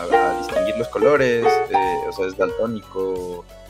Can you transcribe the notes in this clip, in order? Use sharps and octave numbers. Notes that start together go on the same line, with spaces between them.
D4 F4 A#4 G5
C#5 D#5
A4
F#4 G#4 A4 F#5
G5 A#5
A#4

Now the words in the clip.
a- a distinguir los colores, eh, o sea, es daltónico,